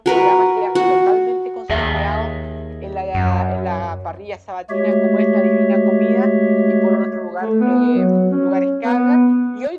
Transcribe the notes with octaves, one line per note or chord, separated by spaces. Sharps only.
F#4 A#4 B4
F#4
D#2 G#4 D#5 E5
F#2
G#3 A3 F#4 G4 C#5 E5
A3
B3
F#3
C#4
B3